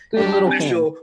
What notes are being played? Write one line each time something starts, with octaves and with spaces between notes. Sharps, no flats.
G3 D4 G4
G4
C4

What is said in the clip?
good little can. Special.